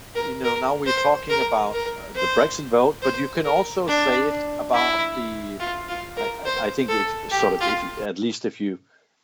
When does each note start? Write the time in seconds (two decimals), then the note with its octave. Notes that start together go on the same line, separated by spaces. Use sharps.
0.15 A#4
0.44 A#4
0.86 C5
1.30 A#4
1.73 A#4
2.16 C5
3.02 C5
3.45 A#4
3.88 D4
4.74 E4
5.60 F4
5.89 F4
6.17 A#4
6.45 C5
6.88 A4
7.31 G4
7.60 F4